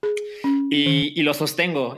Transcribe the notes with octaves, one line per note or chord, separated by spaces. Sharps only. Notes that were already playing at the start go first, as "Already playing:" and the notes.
G#4
C#4
D#3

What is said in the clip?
Y, y lo sostengo.